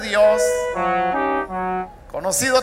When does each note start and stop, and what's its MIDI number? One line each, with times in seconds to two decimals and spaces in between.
0.22 0.73 71
0.75 1.12 53
0.75 1.12 54
1.13 1.42 43
1.13 1.42 61
1.13 1.42 63
1.13 1.42 67
1.49 1.80 54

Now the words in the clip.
Dios, conocido